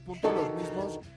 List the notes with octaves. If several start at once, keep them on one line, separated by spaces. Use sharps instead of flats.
E2 D#3 D4 D#4 F#4 A4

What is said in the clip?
puntos, los mismos